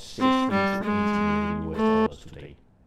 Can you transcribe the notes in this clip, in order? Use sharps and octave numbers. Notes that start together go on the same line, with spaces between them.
C4
G3
G#3
A3